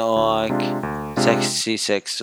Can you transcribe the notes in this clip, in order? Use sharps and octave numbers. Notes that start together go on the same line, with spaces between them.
D2
C3 G#3 D4 F4
D2
C3 G#3 D4 F4